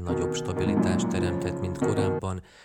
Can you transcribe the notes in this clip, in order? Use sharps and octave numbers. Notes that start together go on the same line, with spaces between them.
B2 D#3
B2 D#3
G#2
F#2 A#2
C#3 F3
B2 D#3
B2 D#3